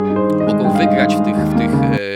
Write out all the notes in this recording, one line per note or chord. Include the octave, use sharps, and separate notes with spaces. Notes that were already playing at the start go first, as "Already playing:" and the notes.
Already playing: G2 G#4
D#4
C5
D#3
D#5
G#3
G2 G5
F5
D#4 D#5
D#3 F5
G#3
D#2
A#3
C#3